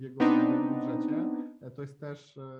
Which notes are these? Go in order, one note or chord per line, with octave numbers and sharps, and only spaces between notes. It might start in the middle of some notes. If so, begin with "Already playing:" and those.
B3 C4 D4 D#4